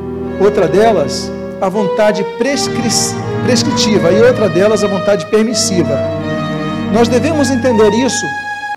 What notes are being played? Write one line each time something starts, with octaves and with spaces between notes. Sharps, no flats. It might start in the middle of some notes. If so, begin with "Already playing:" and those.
Already playing: E2 B2 G3
C#5
B4
A#4
A#1 G#2 D#3 A#3 G4
G#4
B4
C#5
D#5
G1 G2 D#3 A#3 E5
E5
D#5
D#5
E5
G#5
A#5
G#5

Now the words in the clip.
outra delas, a vontade prescri prescritiva, e outra delas, a vontade permissiva. Nós devemos entender isso